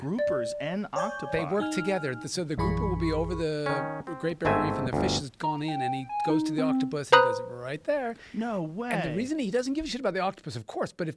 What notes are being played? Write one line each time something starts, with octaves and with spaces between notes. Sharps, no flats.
D5
C#5 D5 G#5 G6
D#4 G#5 F6
A#1 F#2 E3 G#4 B5 C#6
D#3 C#4
C4
G1 G#2 A3 C4 E5 G#5
G1 D2
A#5
G5
G#5
D#4
C4
B4 C5 A#5 B5 D#6 F#6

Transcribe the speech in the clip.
groupers and octopi. They work together. So the grouper will be over the Great Barrier Reef and the fish has gone in and he goes to the octopus and he goes, right there. No way. And the reason he doesn't give a shit about the octopus, of course, but if